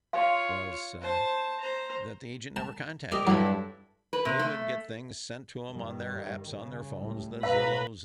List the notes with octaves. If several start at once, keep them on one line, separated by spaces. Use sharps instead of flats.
F4 C#5 F5 C6
C5 A5
C5 A#5
A5
G4 A#4 D5 D#5
G2 F#3 E4 A4
B4
C3
A3
G2 D#3 G3
C#3
C#2 A2 G3
B2 B4 F5 A#5 B5